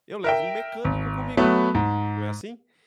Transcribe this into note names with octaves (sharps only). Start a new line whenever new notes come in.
A#4 E5 G5
G#1
F#3 A3 B3 B4
G#2